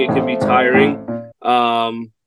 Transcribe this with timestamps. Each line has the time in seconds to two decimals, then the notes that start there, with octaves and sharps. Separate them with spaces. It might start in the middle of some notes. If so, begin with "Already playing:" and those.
Already playing: F3 A3 C4
0.08 A1 A2
0.41 G#1 G#2
0.74 A1 A2
1.08 A#2